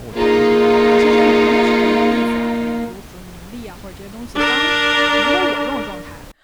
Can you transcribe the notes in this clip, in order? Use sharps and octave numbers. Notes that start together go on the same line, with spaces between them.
A#3 D#4 F4 G#4
D4 A#4